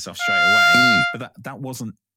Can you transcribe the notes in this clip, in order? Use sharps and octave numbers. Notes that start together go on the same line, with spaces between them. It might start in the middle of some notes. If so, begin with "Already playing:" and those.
F5